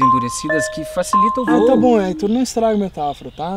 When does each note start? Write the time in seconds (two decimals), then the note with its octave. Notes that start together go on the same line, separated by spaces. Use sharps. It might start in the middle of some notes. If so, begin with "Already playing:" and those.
0.02 C6
0.50 D#5
1.13 C6
1.48 D#4